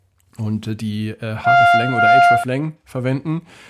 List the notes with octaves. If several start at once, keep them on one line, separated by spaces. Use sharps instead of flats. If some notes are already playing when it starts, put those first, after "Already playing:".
F5
F5